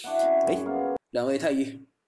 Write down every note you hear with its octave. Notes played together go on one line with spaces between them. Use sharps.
D4 E4 F#4 F#5
C4 C#4 E5
F#2 G3 G#4 C#5
A#3 B3 F4 F5